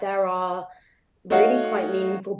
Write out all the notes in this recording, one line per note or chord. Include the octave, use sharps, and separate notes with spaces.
A3 D#4 F#4 C#5 F5 F#5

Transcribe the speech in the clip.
there are really quite meaningful